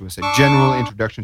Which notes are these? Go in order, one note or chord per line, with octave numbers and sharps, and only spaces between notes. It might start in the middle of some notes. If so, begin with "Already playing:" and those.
D4 C#6 D6 E6